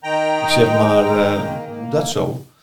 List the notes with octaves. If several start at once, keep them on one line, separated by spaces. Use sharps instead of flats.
D#3 G5 A#5
D#4
G#3
D#3
A#3
A#3